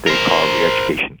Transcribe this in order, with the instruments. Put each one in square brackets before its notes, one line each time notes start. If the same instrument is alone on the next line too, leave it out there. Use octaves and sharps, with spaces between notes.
[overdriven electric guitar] A#4 C5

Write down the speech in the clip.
they call re-education